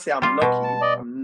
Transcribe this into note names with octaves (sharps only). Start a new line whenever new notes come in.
G3 F4
B2
A5
D5 D#5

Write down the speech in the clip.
say I'm lucky. I'm